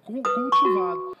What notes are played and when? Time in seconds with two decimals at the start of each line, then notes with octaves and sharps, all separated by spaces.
0.25 B4 D#6
0.52 C#6
0.65 F#4